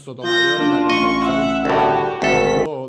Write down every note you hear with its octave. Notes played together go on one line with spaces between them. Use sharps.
F3 F4 G6 A#6
F#1 D4
A1 D#5 C#6
E5 F#5
C2 A2 D3 F#4 G4
G#1 D2 D#3 A4 B6